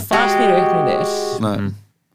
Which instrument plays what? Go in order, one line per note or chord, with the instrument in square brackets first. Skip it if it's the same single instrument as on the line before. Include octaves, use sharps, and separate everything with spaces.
[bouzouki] G#3 F#4 G4